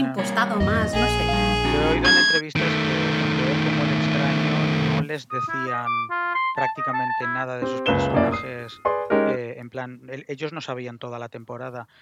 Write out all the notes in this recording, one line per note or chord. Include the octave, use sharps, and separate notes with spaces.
G3 A#3 C#5
E2 G2 A#2 D#5
A#1 G#4
G3 F5
C4 D4 F#4
G#6
D#3 A3
D#6
E4
D#5
D6
F4
C6
A5
D#5
A5
A5
E4
C4 G4
F#1 C#2 C#3 B4 E7 G7
F1 F#2 A#3 E4 D5
D#6 C7
G#4 B4 D5 C6
G#3 C#4 D#4 G4 A#4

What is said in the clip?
impostado, más, no sé. Yo he oído en entrevistas que tanto él como el extraño no les decían prácticamente nada de sus personajes. Eh, en plan, ellos no sabían toda la temporada.